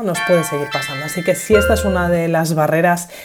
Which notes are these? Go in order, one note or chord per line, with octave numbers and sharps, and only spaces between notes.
F5 A5 C#6 G6 B6 D7
E6 G6 A6 B6 C7
D#2 C5 F6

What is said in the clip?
Nos puede seguir pasando. Así que si esta es una de las barreras